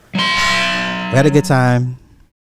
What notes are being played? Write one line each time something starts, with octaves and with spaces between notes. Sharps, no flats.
F#3 C6